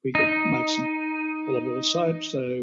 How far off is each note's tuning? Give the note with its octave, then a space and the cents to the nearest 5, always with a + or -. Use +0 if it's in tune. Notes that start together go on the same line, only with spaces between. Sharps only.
D#4 +5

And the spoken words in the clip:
we could make some olive oil soap. So